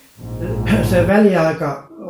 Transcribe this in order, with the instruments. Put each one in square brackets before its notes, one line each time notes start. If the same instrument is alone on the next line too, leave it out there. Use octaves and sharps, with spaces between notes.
[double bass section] A#1 G#2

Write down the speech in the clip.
se väliaika